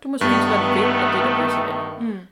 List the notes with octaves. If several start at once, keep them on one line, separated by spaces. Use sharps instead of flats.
G2 D#3 A3 B3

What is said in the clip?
Du må spise, hvad du vil af det, der bliver serveret. Mm.